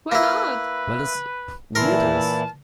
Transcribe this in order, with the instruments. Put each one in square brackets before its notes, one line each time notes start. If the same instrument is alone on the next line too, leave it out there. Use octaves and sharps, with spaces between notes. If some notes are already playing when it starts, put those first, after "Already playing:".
[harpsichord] A#3 E4 [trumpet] B4
[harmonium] A#2 E3 E4 [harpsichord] A#4 C6 [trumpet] A5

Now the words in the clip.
Why not? Weil das weird ist.